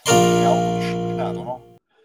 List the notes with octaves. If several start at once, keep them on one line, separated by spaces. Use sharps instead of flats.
A#1 F4 A#4 D5 C6